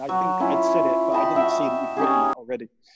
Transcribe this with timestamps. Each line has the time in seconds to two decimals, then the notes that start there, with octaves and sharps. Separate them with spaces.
0.09 F#3
0.40 C#4 E4 F4
1.12 D#5 G5 A5 B5
1.35 F#4 E5 G5
1.55 D6
1.97 C#4 D#4 G4 G#4